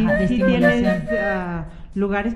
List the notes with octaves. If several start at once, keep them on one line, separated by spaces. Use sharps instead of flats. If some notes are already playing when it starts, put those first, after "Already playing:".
D5
D#5
C5
D5
D#5
D#5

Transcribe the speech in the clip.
Ajá, de sí estimulación. tienes ah, lugares